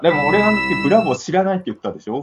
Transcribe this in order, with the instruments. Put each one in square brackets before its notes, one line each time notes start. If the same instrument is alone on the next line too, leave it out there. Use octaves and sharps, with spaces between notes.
[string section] C2 E6 [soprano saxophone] B5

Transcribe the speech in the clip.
でも俺あの時ブラボー知らないって言ったでしょ？